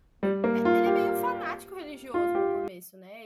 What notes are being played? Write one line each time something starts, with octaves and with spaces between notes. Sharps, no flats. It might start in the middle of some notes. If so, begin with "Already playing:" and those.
G3
A#3
F4
G4
F4
G4